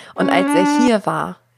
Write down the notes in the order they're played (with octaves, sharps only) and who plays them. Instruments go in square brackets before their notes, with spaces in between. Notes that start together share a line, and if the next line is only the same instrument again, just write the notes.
[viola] C#4
D4